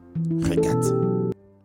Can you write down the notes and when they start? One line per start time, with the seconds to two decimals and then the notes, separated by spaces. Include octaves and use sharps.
0.15 E3
0.31 E4
0.43 C#4
0.57 A4
0.71 B2
0.85 G4
1.03 F#3